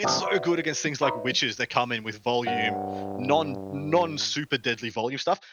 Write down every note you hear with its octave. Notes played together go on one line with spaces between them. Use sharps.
G1 C3 F3 D4
F#4 B4 C5 D5 E5
D#4 B4 C#5 E5
G2 A#4 C#5 F#5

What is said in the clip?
It's so good against things like witches that come in with volume, non non super deadly volume stuff.